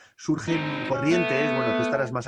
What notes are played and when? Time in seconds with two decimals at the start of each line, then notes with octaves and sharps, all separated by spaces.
0.48 C4 D#4
0.94 C#4
1.11 A3 B3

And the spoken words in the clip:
surgen corrientes, bueno, tú estarás más